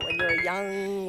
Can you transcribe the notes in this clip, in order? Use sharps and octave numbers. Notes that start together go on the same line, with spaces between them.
F7
D#7
G#6
C#7
C7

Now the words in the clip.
when you're a young